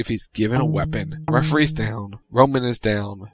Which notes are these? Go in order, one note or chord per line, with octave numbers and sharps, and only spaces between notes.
D3
D#3
D3
D#3
D#3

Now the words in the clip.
if he's given a weapon. Referee's down, Roman is down.